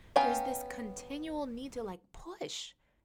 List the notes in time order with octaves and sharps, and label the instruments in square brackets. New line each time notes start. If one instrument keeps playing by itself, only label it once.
[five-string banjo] B3 C#4 F5 G5 A#5